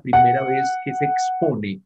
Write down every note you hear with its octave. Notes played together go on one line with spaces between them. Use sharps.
F#5